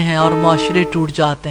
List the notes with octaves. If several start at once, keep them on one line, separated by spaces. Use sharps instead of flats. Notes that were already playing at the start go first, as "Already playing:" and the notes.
D#4 A4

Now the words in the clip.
ہیں اور معاشرے ٹوٹ جاتے